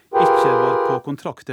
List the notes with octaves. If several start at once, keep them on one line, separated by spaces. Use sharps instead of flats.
F4 G4 G#4 A#4 B4 G5